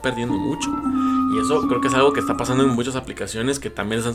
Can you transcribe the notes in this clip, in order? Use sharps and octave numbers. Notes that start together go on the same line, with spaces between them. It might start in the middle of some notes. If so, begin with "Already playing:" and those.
Already playing: A5
D4 A#5
C#4 E6
D4
C4
D#6
D#6
D6
C#4 C#6 D6
D#6
D6
D#6
E6
C#4 D#6
B3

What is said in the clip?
perdiendo mucho. Y eso creo que es algo que está pasando en muchas aplicaciones que también están